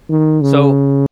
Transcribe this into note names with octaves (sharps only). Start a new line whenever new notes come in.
D#3
C#3